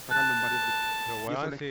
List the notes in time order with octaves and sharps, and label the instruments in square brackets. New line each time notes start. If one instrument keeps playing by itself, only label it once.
[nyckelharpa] A5 [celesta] F#6 A6